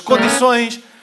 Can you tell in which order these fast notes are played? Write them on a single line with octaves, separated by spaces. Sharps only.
A3 G3 A#4 B3 C#4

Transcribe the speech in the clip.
condições